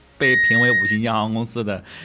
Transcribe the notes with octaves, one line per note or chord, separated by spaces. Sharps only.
A#6